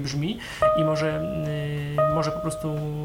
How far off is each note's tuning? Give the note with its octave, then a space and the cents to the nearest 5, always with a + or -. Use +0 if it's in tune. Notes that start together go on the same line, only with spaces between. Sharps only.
D#5 -5
D#5 +0